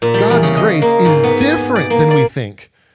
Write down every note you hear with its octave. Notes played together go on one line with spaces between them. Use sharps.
A#2
G3
E2
C#3
D#5
A#3
G#2
B3
G#5
D5
A#3
D5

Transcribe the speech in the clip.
God's grace is different than we think.